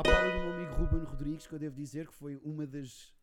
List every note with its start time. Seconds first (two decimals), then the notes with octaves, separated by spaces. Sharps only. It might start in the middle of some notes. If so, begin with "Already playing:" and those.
0.05 B4 D#5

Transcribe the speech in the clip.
À pala do meu amigo Ruben Rodrigues, que eu devo dizer que foi uma das